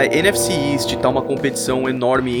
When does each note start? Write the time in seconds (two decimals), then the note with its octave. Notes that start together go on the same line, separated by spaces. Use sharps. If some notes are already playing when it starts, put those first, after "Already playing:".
Already playing: A#2 G3 E4
0.13 B3
0.32 A#2
0.51 B3
0.71 E4
0.90 B3
1.10 A2
1.30 F#3
1.49 A2
1.69 A3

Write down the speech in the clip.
a NFC East tá uma competição enorme